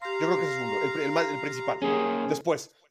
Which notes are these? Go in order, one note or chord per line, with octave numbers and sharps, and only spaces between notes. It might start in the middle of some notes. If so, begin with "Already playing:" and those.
G4 F5 A#5 C6
D#3 A#3 C#4 G#4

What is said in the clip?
Yo creo que ese es uno, el, el, principal. Después,